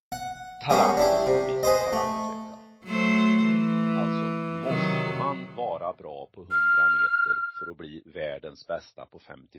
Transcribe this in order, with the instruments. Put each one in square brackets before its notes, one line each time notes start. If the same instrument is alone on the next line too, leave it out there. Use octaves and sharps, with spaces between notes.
[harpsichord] F#5
G3 G#3 A#3 B3 C#4 D4
D4 E4 G4
C3
G#4 B4 C5 D#5
A3
[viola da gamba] F#3 A3 C5
E3
C3 D#3 F#3
[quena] F6